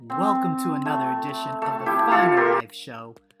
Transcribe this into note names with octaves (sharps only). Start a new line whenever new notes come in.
C4
A3
A3
E4 G4
F4 A4
G4 A#4